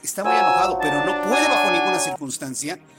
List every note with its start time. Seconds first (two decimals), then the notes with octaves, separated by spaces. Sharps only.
0.24 F3 F#3 G#5 E6
0.79 D4 A5
1.31 F#3 G#5